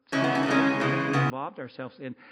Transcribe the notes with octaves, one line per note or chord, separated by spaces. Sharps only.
C#3 E3 G#3 C#4
B3
C#4
D#4
C#3 E3 G#3 C#4
C#3 E3 G#3
C#3 B3